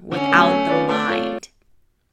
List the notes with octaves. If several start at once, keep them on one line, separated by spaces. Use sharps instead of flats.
D3 C#4
F#3 A3
A3
F4 B4 D5
A3 D4
F4 A4 C#5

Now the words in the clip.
without the mind.